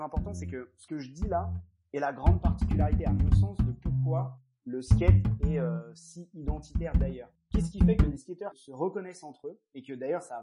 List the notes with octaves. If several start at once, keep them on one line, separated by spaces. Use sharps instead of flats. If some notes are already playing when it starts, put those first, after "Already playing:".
F2
F2
F2
F2
E2
G2
F2
F2
G2
F2
A2
G2
A#2
C3
A2
G2
A2
E3
D3
E3
E3
F3
E3
F3
D3